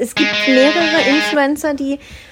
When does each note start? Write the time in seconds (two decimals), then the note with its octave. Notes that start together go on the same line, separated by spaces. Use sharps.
0.17 G#3
0.33 G#3
0.81 G#3
0.98 G3
1.13 G#3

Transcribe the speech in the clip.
Es gibt mehrere Influencer, die,